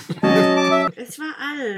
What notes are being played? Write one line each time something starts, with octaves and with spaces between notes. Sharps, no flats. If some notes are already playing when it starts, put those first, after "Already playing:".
F#3 C#4 D#5 A5
A5 D6
E5